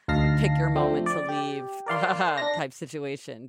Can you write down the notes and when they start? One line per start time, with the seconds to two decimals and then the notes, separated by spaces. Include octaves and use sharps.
0.08 D2 D#4 F5 A5 A#6 C7
0.76 F3 A3 C4 D4
1.06 D5
1.29 G4
1.86 A#4 D5 F5 C6
2.38 D4 A#6